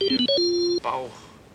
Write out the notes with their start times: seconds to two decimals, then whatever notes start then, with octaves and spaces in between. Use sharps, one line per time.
0.01 G4
0.10 C4
0.19 B3
0.28 C#5
0.37 F4